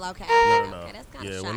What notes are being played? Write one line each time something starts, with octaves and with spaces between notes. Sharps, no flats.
A#4